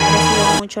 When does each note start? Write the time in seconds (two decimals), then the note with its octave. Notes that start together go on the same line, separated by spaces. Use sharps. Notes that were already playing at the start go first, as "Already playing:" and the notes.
Already playing: E2 D#3 G#5 B5